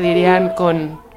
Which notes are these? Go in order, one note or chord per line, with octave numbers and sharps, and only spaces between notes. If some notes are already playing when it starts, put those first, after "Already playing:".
E5
G#4
F#4
E5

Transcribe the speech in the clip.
dirían con